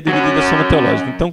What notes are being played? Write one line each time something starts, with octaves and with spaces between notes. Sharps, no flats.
F#3 C#4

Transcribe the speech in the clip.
dividida a soma teológica. Então,